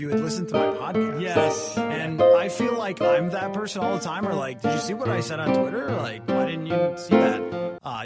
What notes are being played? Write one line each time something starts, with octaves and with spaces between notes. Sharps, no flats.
A3
D4 G4 A#4 D#5
A3
D4 G4 A#4 D#5
A#3
F4 C5 D#5
A#3
F4 C5 D#5
G3
A#3 D4
G3
A#3 D4
A#2
G3 C4 G4
A#2
G3 C4 G4
F3
A3 C4 F4 A#4
F3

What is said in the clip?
you had listened to my podcast." Yes. and I feel like I'm that person all the time. Or like, did you see what I said on Twitter? Like, why didn't you see that? Uh,